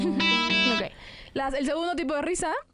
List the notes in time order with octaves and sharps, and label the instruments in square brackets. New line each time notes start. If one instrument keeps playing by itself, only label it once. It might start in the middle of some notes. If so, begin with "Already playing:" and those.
Already playing: [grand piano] G3
D#4
[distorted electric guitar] E4
[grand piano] A#3
[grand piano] G3 [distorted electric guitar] E4